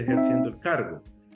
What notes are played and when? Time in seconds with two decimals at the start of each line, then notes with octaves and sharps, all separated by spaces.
0.08 C4
0.13 D#4
0.17 E5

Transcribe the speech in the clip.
ejerciendo el cargo.